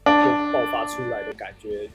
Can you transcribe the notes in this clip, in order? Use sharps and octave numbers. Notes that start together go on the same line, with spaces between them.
D4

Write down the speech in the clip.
又爆发出来的感觉。